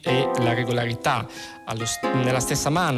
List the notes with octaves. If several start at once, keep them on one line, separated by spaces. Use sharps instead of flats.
F3 B3 C4 G4
E4
G#5
D#5 F5
G#3 C4 C#4 F4